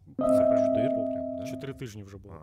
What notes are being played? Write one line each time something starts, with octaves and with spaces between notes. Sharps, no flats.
C4 D#5 E5